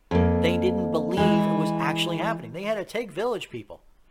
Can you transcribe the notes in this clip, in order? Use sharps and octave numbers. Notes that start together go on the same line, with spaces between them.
F2 A#3
E3 G#3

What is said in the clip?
They didn't believe it was actually happening. They had to take village people